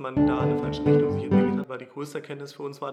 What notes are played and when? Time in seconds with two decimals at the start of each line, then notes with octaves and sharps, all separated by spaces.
0.17 D2 D4
0.40 D3 B3 D4
0.63 D2
0.86 D3 B3
1.09 G2
1.31 G3 B3